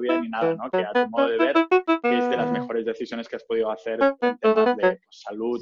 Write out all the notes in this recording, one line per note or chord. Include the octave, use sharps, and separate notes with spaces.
E4
E3
F#3
B3
C#4
E4
E4
F#4
E4
B3
C#4
B3
A3
A3
B3
F#3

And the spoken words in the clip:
de vida ni nada, ¿no? Que a tu modo de ver que es de las mejores decisiones que has podido hacer en temas de pues, salud